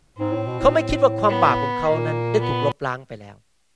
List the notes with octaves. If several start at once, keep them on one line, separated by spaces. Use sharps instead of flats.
G#2 C4
A2
B2
A2
A#2
A2
B3
A#2 A#3
B3